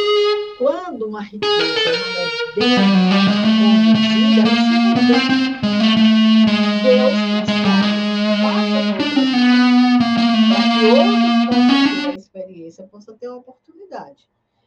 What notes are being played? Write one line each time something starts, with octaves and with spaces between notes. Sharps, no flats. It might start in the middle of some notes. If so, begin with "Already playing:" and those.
Already playing: G#4
G#4
A#4
A4
B4
A#4
B3
G3
F#3
G3
G#3
A3
A3
A#3
B3
C4
C4
G#3
A3
A3
G#3
G#3
G3
G#3
D4
C4
B3
A#3
A#3
A3
A#3
B3
C#4
D4